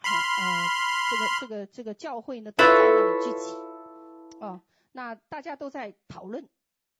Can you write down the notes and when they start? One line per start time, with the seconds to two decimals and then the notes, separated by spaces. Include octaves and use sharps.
0.04 B5 C6 F6
2.59 E4 F4 A4 B4 C#5